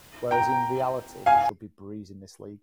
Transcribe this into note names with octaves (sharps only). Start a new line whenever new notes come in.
G5 A#5
F5 G#5